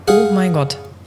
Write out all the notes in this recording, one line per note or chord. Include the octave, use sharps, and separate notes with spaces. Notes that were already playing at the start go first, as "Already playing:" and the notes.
G#4 F5 F#5